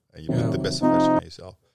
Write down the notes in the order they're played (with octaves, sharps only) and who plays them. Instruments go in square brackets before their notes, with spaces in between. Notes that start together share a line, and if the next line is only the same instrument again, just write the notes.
[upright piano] C3 D#3 F#3
[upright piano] C3 F3 C4 [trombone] D#4